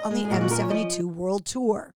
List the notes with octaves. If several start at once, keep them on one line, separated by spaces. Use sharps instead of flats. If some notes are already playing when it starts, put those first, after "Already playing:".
Already playing: D#5
G#3
G#4
A#2 F#4
F#4
C#4 A#4
C#5
F3 D#5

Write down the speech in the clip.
on the M72 World Tour.